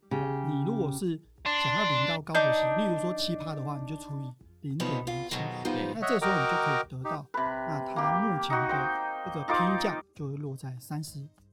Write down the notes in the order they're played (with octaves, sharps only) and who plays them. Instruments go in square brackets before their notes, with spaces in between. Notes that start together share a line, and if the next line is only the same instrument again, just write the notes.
[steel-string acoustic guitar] C#3 G4
[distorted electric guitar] D4 [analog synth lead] C6
[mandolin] D4 D#4 G6
[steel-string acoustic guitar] D#2 C3 F3 B3 D#4 C#5
E2 F4
F2 B2 D#3 F#3 G#3
F3 G3 B3 D#4 C5
[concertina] C#5 D#5 E5 F#5
F#4 A#4 D#5 G5 A#5 D6
D#4 G4
[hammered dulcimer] C3 B4
A#3 G4
D#4 F#4
C5 G5
D#4 F4 C5 D6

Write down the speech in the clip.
哦，你如果是想要领到高股息，例如说七趴的话，你就除以零点零七，对，那这个时候你就可以得到，那它目前的这个便宜价就会落在三十